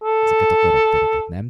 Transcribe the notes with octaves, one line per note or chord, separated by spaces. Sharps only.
A4